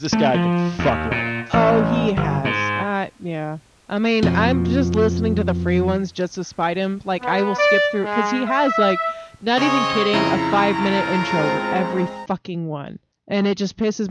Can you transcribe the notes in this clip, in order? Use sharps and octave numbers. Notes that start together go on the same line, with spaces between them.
A3
F3
D#2
A#2
A1
G1
G#2
F2 B2 F3
B3
D5
G#3
E5
C#3 C4 C#5 D#5 G#5
F2 C#3 E4 A#5
A3 F4 A#4
G#3 C4